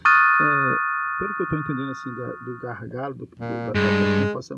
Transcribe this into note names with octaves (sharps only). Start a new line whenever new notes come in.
C#6 D#6 F6 F#6 A6 D#7
A#2
G2 G#3